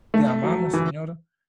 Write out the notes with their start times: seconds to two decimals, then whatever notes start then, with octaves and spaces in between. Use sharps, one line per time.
0.14 A3
0.44 F#3
0.74 E3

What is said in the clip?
Te amamos, Señor.